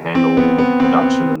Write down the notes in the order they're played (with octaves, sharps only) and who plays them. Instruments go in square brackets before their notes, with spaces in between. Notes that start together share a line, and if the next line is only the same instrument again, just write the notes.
[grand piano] C4
B3
B3
C4
B3